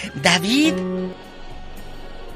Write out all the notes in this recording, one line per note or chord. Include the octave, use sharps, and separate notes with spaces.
G4
F#3